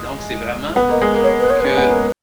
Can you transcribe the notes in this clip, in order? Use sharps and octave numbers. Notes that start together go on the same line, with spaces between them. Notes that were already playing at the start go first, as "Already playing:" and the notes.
Already playing: G#3
B3 B4
A#3 D#5
G#3
A#3
C#5
B4
C#5
C#4 B4
B3
A#3